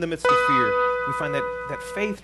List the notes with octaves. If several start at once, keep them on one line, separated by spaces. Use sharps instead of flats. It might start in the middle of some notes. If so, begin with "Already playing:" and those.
B4 D#6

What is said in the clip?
the midst of fear, we find that, that faith